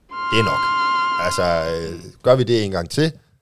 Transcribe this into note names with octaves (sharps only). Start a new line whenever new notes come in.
C6 F6